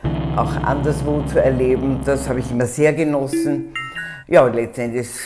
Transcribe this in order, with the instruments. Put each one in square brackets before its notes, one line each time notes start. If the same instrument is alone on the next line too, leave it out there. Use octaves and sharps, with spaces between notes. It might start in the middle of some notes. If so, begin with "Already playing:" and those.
[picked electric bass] C2 D3 E3
[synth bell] E4
E6 A#6 C7 F7
F#6 G#6 A#6 F7